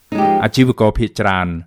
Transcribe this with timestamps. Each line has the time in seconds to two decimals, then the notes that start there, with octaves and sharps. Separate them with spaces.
0.12 D#4
0.15 G#3
0.18 G4
0.21 E3
0.25 F3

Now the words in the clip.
អាជីវករភៀសច្រើន